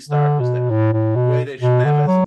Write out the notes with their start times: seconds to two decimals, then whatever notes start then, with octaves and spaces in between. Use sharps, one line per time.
0.09 D3
0.40 B2
0.70 A2
0.93 A2
1.16 B2
1.61 B2
1.85 D3
2.07 F#3